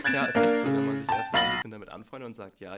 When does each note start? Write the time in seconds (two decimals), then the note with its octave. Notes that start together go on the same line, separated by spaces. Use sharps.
0.04 F#6 G#6 A6 D7 E7
0.35 A#3 D4 A#4 F5
0.66 C#3
1.09 G5 A5
1.34 B1 F5 B5 A6 A#6 F#7